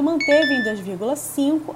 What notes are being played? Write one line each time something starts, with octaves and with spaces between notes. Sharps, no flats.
C#7
A6
A6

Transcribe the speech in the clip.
manteve em 2,5